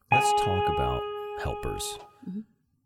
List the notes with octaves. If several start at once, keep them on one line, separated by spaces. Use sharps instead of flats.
G#4 G#5